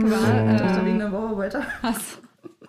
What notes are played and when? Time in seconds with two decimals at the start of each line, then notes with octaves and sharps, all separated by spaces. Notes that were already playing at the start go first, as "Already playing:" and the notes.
Already playing: A3
0.23 A2
0.63 F#3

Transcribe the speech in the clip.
war. Ich dachte Äh, wegen der Bauarbeiter. hast,